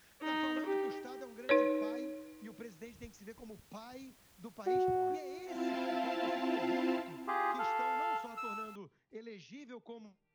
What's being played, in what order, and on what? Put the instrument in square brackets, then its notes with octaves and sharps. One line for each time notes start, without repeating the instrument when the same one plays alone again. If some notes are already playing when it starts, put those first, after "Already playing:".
[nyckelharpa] D#4
G4
[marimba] D#4 B4 C#5
[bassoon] F#4
[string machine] C4 E4 F4 F5 A5
[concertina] F4 G4 G#4
A4 F5
E6